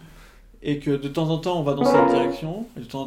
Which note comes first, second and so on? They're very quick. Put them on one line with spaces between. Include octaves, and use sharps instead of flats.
B3 C#4 B4 A#4 F4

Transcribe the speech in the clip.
et que de temps en temps on va dans cette direction, et de temps en